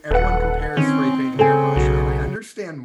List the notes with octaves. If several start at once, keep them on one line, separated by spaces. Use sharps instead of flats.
D#1 A4 B4 F#5
D#3 C4 C#4
C#3 C4 A4 G#5
B1 F#4